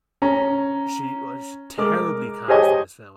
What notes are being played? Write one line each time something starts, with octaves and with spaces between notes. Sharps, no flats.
C#4 A#5
G#3 A#4 D6
G4 G#4 C5 C#5 D#5 G#5